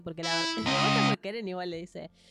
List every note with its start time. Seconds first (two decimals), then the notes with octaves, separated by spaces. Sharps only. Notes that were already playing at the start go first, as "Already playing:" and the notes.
0.23 E4
0.66 C#2 D#5